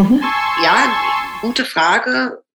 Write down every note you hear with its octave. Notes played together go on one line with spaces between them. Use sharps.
G#5 A5 C6 C#6 E6 G#6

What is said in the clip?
Mhm. Ja, gute Frage.